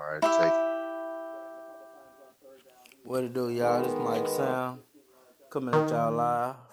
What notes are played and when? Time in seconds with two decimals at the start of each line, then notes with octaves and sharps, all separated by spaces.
0.22 E4 G4 E5
3.58 D#3 G#3 B3
5.73 D#3